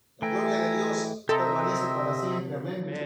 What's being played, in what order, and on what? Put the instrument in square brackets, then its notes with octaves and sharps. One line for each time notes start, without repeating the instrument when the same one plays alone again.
[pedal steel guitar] E3 G5 [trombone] A3 [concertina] E5 G#5 A#5
[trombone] C3 [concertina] C4 D#5 E5 [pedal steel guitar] G4 A#4 A#5 [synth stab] A4